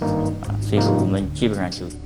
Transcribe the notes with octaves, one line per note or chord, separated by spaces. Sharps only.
G#1 G2 D#3 A#3 D#4
C3 F3 A#3 D#4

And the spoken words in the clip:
啊，最后我们基本上就。